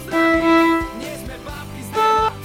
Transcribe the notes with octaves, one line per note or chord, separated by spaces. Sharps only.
E4
E4
A4